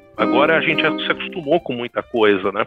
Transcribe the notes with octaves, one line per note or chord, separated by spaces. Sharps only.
G3 C4 D#4 E4 G4 C5
D#4